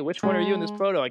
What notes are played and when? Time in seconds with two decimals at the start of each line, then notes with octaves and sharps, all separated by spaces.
0.23 G#3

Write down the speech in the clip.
which one are you in this photo?" I